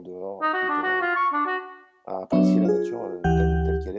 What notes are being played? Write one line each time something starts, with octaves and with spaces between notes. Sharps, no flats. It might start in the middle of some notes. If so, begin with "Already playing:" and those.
D#4
F#4
D4
F#4
F4
C#6
D4
F#4
F#3 B3 D4 C#5 E5
F4 G#4
D2 E3 G4 F#5 G6